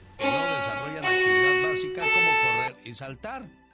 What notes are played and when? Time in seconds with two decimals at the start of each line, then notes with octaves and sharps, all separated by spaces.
0.20 C#4
1.03 F#4
2.00 A4